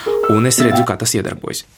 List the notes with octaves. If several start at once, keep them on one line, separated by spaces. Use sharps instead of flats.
G#4 A#4
E6
B2 E5 A6
F5 G5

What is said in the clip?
un es redzu, kā tas iedarbojas.